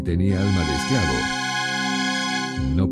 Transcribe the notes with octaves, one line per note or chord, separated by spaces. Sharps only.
F#5 G#5 C6 F#6 G#6